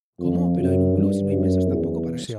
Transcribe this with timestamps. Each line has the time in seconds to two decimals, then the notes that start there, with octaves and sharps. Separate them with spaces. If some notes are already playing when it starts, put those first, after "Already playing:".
0.20 F2
0.57 F#2
0.93 G2
1.31 F#2
1.68 E2